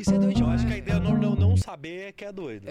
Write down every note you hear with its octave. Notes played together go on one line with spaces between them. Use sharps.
E3 G3
D1 B2 A#3 B3
F1 E3 F3
D3 G#3 A#3
F#2